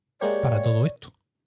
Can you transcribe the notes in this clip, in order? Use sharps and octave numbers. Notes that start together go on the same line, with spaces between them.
G#3 A#3 G4 C#5 D5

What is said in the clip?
para todo esto.